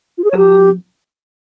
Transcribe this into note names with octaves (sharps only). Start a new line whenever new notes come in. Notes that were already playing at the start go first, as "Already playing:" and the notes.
F4
G#4
C#5
G4